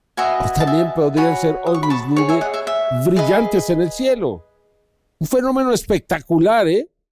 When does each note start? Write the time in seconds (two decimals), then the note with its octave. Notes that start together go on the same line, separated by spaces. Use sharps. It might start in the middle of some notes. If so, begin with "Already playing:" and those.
0.17 F#4 B4 D#5 E5 G#5
0.60 A5
0.67 E5 G#5
1.17 F#4 C#5 G#5 B5
1.66 D#6
1.74 C#6
1.83 B5
1.90 A5 C#6
2.16 G#4 C#5
2.29 E5 G#5
2.41 D#5 F#5
2.54 E5 G#5
2.67 E5
3.16 G#4 B4 D#5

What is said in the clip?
o también podrían ser ovnis nube, brillantes en el cielo. Un fenómeno espectacular, ¿eh?